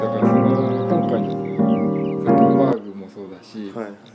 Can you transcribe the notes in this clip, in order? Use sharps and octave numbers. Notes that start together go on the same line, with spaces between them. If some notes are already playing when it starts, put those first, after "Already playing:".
Already playing: A#2 G3 C4 C#5
A#2 G3 C4 G4
D#3 G3 A#3 C#4 F4
G4
D#3 G3 A#3 C#4 G4
C#3 G3 A#3 C#4 F4